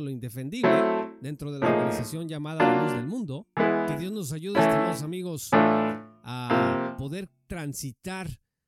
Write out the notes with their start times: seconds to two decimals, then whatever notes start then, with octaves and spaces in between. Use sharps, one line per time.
0.64 F#3 A3 C4 E4 A4
1.62 A2 F3 A#3 D#4 G#4
2.60 F#3 A#3 D4 F4
3.57 E3 G#3 B3 E4
4.55 E3 A3 C#4 E4
5.52 A2 E3 A3 D4 F4
6.50 C3 F3 A#3